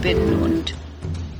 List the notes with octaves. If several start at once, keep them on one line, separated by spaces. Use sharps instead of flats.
A4
G4
G#3
E4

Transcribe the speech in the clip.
bin und